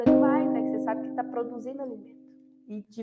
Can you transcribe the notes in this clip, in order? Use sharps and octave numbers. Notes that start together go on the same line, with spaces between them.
C4 D#4